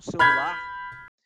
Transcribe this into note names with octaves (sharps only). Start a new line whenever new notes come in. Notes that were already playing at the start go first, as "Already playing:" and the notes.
B5 F6 G6 G#6 B6